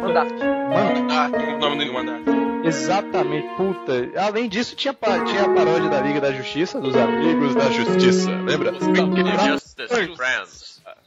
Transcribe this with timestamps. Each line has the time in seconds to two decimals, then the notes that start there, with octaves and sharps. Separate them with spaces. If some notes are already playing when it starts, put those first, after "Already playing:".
Already playing: A#3
0.09 B4
0.41 C#4 C#5
0.71 D#5
0.80 F5
0.87 B3 D#5
1.33 A#3 D#5
1.64 F4
1.96 D#4
2.27 A#3 C#4
2.65 C#4
2.74 D#4
3.14 F#4
3.20 F4
5.07 A#3 G#4
5.18 F#4
5.29 G#3 F4
5.40 F#4
5.54 G#3
5.77 G#3
6.85 G#4
6.94 A#3 F#4
7.24 B3
7.56 A#3
7.87 F#3 G#4
8.19 F#4
8.49 F4
8.81 F#3 D#4
9.04 F#3
9.12 F4
9.27 G#3
9.43 C#4